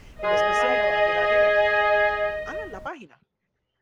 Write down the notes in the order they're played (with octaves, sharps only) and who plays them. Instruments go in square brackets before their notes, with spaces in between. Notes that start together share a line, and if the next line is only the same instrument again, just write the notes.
[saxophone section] G#4 [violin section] D#5